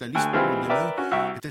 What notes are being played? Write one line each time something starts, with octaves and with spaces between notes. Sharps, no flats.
D2 G5 G#5 F#6
D#3 E3 G3 C4 F4 G#4
A#4 B4 D5 E5 G5
C#4 F#4
C2 F#4 E5 G5 C#6